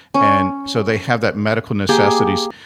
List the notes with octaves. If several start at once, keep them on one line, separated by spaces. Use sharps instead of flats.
C#4
A#3 G4 G#4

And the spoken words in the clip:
And so they have that medical necessities,